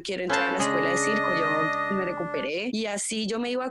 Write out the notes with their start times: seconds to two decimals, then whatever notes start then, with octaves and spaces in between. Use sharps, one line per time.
0.29 C#4 A4 B4 C5 F5 A5
0.59 C#3 G#3 D4 D#5